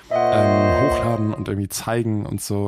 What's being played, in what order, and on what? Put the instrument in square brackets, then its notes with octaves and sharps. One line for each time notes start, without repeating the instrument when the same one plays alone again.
[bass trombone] A#2 [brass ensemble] C5 C#5 [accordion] D#5 [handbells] E5 F#5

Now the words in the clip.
ähm, hochladen und irgendwie zeigen und so.